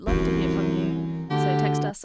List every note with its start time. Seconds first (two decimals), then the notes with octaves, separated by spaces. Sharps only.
0.07 C2 F#2 D3 E3
1.30 D2 D3 G4